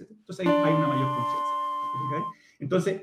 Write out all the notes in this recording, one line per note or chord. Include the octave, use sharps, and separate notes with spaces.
D4 D5 C6